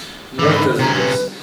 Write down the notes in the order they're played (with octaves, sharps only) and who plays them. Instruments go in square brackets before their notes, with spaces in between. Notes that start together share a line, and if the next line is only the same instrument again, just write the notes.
[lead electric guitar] G#2 E3 [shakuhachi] D6
[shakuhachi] B5
[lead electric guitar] C3 C#4 [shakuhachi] A#5
[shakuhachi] B4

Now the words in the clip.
Muitas vezes.